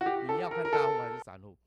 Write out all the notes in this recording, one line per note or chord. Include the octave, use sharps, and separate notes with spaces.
F#4
G4
A4
A#4
A#4
A4